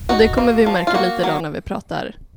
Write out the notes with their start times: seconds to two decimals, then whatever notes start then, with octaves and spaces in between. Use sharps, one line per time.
0.09 D#4 F#4
0.38 A#3
0.66 F3
0.87 F4
0.94 A#3 F#4
1.23 F#3